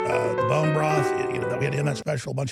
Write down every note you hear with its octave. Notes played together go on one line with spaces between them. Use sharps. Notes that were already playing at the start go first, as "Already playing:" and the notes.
Already playing: F#3 A4
B4
F#3
C5
D#4 D#5
G4
F#4
D#4 G4
F#3 B4
A3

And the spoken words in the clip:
Uh, the bone broth, it- you know, that we had in that special, a bunch